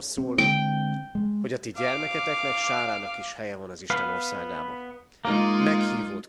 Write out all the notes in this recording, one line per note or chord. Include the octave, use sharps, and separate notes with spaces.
C4
D3 G#3 C4 G5
G#3
F5 D6
B3 B4 F5
G#3 A#3 D#4 F4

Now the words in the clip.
szól, hogy a ti gyermeketeknek, sárának is helye van az Isten országába. Meghívót